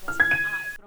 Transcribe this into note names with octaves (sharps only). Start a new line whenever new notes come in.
F6
G#6
D#7